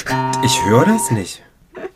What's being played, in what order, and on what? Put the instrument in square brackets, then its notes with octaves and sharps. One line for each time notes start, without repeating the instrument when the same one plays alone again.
[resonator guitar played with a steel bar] C3 [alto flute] A#5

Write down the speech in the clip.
ich höre das nicht.